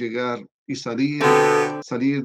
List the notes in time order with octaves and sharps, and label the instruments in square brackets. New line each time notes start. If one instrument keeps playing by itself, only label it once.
[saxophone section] B2 B3 G4 [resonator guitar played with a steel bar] D3 C4 [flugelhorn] A4